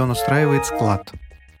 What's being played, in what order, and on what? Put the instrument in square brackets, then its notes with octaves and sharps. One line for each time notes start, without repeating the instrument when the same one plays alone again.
[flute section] A4 C#5 F5 A5
A#4 G#5 D#6
D#4 F5